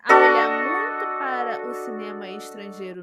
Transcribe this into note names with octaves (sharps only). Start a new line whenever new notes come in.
D4 F#4 A4 D#5